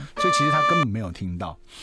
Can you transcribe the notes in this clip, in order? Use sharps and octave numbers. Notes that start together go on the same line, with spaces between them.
D5